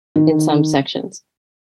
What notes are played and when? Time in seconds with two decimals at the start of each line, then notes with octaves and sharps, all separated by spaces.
0.16 D#3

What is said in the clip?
in some sections.